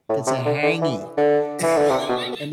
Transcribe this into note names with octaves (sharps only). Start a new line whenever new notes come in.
A2
C3
D3
D3
E3
D3
E3
D3
C3
B2